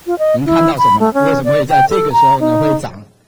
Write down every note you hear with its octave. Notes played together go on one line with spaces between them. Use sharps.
F4
D#5
E4
B5
A3
C#4
D5
G5
A4
A#5
D#4